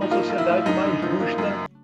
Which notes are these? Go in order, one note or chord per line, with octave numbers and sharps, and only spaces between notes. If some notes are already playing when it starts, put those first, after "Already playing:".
Already playing: B1 A2 F3 D#4
A#3 F4
B1
E4
A2
F#2 D#4
D3
F3
A#3
F#2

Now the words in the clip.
uma sociedade mais justa,